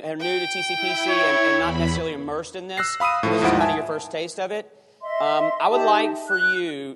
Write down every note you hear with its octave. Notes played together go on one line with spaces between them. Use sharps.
G5
E4
C#5
E2 B5
E6 F#6 A#6 C7
F5 B5 D#6 E6 D#7
A2 F3 A3
D#2 G#2 F3 E4 F#5 D7
E5 G#5 A5
D#5 E5 C6
D#4 G4 E5 A5
F#6